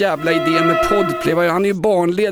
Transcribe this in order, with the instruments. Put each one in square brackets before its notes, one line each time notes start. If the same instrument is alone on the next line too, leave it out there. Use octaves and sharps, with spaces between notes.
[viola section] F4 E5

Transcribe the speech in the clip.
jävla idé med Podplay, han är ju barnledig